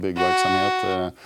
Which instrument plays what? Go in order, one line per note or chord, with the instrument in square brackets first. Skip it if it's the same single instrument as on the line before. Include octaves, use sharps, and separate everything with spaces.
[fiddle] F#4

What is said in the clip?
byggverksamhet. Eh,